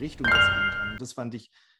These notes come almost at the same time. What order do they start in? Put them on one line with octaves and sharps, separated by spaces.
G6 C7 F6 F7